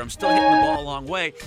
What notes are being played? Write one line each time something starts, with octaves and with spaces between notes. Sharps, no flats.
D#4 C#5 G#5